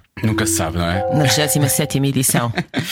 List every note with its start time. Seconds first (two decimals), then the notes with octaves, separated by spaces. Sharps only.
0.19 F#2 E4
0.94 C5 F#5 G5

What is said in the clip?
nunca se sabe, não é? na 27 edição.